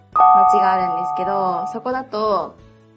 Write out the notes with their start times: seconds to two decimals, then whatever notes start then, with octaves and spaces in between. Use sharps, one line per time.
0.16 F#5 A5 D6 D#6